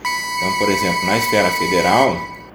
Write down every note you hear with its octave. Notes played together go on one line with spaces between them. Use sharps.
B5 C#7